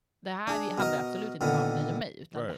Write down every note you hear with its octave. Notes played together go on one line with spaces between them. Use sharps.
D4 G#4
B2 A#4 D#5
A#2 D3 D#3 B3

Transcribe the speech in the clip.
det här handlar absolut inte bara om dig och mig, utan Right.